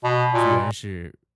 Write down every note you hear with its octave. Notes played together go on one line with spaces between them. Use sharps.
B2
A#2